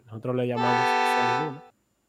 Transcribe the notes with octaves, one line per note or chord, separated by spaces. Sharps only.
B3 G4 A4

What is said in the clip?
Nosotros le llamamos sol y luna.